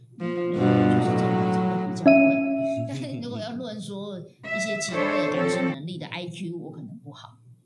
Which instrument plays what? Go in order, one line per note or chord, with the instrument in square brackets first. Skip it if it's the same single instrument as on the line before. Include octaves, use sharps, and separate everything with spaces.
[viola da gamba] F3
G2 B2 F3
A2 F#3
[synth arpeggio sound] C#4 E5 D#7
[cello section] E5
D4 A4 C5 C#5
F3 C4 A4